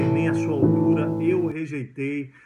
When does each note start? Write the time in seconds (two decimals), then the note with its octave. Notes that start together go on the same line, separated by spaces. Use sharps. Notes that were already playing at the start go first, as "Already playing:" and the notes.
Already playing: A2 E3 A3
0.62 A2 E3 A3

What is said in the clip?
e nem a sua altura, eu o rejeitei.